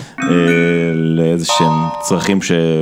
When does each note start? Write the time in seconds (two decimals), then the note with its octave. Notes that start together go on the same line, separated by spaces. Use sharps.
0.18 C4 C#4 E6
0.48 F#6 C#7 D7
1.49 D5 F5 A5 A#5 C6 D#6